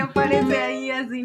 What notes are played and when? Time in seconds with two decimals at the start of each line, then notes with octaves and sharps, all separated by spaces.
0.16 G#4
0.24 D4
0.33 G#4
0.41 C4
0.50 D#5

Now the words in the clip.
aparece ahí así